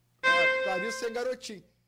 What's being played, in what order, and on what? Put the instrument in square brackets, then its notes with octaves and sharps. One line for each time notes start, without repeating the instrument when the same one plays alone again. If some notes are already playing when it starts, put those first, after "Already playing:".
[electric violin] C5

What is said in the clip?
A Clarissa é garotinho.